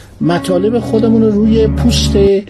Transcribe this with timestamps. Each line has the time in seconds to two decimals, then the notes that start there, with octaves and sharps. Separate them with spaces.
0.24 E2 B2 G3 C#4
0.80 C#4
1.35 D2 C#3 F#3
1.91 G3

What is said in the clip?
مطالب خودمون رو روی پوست